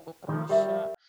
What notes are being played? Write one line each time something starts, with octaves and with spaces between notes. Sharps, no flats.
D#3 F3
G3 G4 A#4 E5